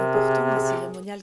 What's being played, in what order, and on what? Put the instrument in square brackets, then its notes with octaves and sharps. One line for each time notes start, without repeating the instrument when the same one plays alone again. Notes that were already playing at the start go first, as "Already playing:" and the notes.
Already playing: [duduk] C3 [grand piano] A#4
[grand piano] G#4
G#4